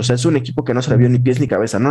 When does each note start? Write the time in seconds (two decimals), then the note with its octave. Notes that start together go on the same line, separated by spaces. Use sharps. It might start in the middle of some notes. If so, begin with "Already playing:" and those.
Already playing: B2
0.90 B2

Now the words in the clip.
O sea, es un equipo que no se le vio ni pies ni cabeza, no